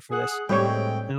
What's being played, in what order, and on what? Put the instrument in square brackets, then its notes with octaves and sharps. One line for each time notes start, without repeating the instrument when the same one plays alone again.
[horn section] G#4 F#5
[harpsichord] A2 [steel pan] G3 G4 C#5 [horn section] G#3 C4 G5